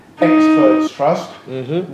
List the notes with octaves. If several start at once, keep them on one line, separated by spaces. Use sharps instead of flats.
D#4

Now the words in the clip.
experts trust mm-hmm.